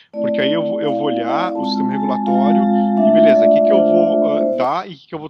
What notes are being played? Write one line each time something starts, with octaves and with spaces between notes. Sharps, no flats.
A3 C4 E4 D5
A3 C4 E4 F5
G#3 C4 F4 A5
G#5
G#3 C4 F4 F5
A3 D4 F4 E5
D5
A3 D4 F4 C5
B3 E4 C5